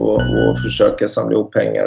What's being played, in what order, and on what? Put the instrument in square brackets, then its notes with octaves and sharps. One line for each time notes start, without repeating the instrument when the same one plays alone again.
[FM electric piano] B1 F#6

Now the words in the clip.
och, och försöka samla ihop pengar.